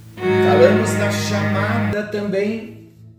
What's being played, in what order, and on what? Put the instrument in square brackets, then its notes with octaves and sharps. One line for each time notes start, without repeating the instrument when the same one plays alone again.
[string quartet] G#2 D#3 F#3 F#4
G#2 D#3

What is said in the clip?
Falamos da chamada também